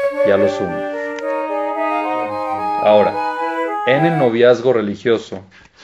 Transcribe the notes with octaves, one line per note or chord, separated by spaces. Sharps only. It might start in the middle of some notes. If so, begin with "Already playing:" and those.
Already playing: C#5
D4
G4
D4
A#4
D#4 C#5
G#4 D5
D#4 E5
F5
C5 F#5
F#5
D#4 G#5
G5
G#4 G#5
D#4
B4
E4
G#4
E4 G5
F#5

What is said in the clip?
ya los une. Ahora, en el noviazgo religioso,